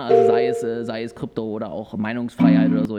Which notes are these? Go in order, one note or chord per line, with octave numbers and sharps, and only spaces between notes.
G4 A4 A#4 F5
F3 B3 C#4